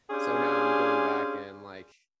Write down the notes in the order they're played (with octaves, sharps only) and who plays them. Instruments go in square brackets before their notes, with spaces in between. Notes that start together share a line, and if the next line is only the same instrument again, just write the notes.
[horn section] C#4 D4 G4 G#4 F5 C6